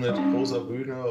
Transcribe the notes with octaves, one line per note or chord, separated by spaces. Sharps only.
G3 C#4 D#4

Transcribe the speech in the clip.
mit großer Bühne